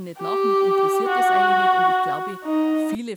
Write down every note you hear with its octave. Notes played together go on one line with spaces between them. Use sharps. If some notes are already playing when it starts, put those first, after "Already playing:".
G4
F#4
D#4